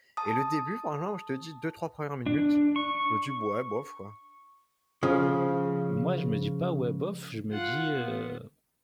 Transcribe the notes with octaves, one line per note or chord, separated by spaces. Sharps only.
A5 D#6
D4
C#6
C#3 F3
F4 F#5
B3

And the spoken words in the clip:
Et le début franchement je te dis deux trois premières minutes je me dis ouais bof quoi. Moi, je me dis pas ouais, bof, je me dis. euh,